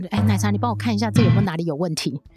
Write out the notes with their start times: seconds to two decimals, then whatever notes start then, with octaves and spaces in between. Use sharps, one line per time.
0.17 G#2
1.16 D#1 A#2 A3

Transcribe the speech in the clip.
哎、欸，奶茶，你帮我看一下，这有没有哪里有问题？